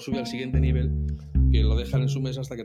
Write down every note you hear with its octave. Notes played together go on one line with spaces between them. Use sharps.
A#3
D2
C2
C#3